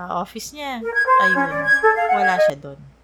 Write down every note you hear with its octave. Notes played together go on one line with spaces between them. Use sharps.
A#4
G#6
C5
G#6
C#4
D5
G#6
A4
F5
F#5
G#6
D#5